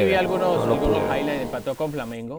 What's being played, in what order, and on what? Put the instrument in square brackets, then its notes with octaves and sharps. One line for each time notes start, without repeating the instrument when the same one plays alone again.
[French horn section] D3 D#3 F3 G3 G#3 A#3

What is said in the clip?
sí vi ver, algunos, no algunos highlights. Empató con Flamengo,